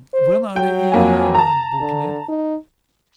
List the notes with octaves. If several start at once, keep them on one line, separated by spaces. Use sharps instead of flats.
C5
F#3 G5
F2 A#3 G#5
A5 A#5
D3
D#4